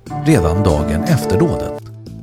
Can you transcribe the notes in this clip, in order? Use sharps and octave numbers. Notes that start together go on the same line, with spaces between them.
D3
A4
D4
A3
D3
A4
D4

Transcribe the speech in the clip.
redan dagen efter dådet.